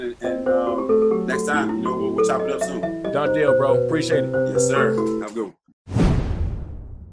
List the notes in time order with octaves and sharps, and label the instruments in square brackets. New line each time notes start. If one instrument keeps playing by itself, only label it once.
[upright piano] C4 [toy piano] D#5
[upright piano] C4 [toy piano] C5
[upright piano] C4 [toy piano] F#4
[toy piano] G4
[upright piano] A3 [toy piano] A4
[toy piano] A4
[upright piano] F#3 [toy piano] G4
[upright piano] A3 [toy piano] F#4
[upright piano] A2 [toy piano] D#4
[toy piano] E4
[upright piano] F#3
[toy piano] F#4
[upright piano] A2
[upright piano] F#3 [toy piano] A4
[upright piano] C4 [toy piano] D#5
[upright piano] F#3 [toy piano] E5
[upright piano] E3 [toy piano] E5
[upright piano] G3 [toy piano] D#5
[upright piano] D#4 [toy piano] C5
[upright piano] B2 [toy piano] C5
[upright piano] B2 [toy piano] B4
[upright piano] E4
[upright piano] C3 [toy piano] C5
[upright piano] C3 [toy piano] C5
[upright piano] C3 [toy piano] B4
[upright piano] A3 [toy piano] G4
[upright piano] E4 [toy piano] F#4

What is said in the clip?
And, and um, next time, you know, we'll, we'll chop it up soon. Done deal, bro. Appreciate it. Yes, sir. Have a good one.